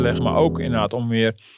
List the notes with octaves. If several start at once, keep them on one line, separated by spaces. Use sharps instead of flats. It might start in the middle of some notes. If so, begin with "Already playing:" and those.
Already playing: E2 B2 G#3 C#4